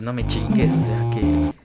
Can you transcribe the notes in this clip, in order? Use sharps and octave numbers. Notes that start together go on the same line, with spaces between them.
G1
G#3 A3
D#3 E3 C4
A#2
D#2 D4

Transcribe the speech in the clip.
no me chingues, o sea que